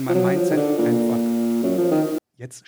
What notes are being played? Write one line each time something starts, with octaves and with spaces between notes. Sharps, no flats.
F3
F#3
F3
D#3
D3
A#2
F#2
F3
D#3